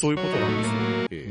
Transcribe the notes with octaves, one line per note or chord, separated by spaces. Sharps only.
F#3 C#5
D#4
A2
A3
A2
A#3
F#3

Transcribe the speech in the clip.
そういうことなんですよ。ええ。